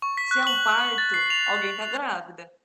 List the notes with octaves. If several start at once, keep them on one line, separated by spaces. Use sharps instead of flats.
C#6
B6
F#6
F#7
A6
C7
F7